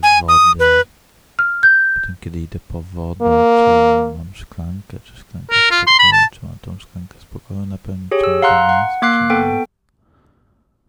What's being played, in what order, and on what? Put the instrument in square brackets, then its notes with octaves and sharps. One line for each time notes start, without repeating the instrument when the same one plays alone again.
[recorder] G#5
D#6
B4
[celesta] F6
G6
[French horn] A#3
[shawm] A#4
F4
C6
B5
A5
[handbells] G4 G#4 C#5
E6
F5 F#5 A#5 C6 F#6
F#5
A#3 D6 F#6 C7
B3 A4 G5